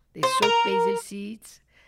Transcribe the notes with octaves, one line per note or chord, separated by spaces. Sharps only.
C5
A#4